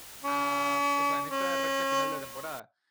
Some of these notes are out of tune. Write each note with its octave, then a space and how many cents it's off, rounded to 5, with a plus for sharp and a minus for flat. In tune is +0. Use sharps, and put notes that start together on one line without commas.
C#4 +45
C#4 -30